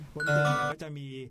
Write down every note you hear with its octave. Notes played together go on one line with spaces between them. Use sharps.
F#6
D3 F6
B3 D6